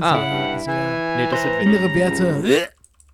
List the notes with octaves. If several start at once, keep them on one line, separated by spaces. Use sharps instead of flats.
E4 F#5
G2
E3 G#5
B4 C5 A#5
G#2 G3 C#4
C#2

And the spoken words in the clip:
Ah. Sehr, sehr Nee, das sind wir nicht. innere Werte.